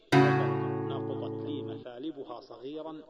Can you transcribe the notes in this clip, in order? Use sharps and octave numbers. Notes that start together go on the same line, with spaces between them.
A2 C#3 F#4